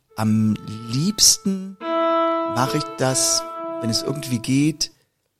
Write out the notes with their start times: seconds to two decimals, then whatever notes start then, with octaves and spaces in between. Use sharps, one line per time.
0.13 A4
1.81 E4
2.65 A4
3.07 E4
3.49 E4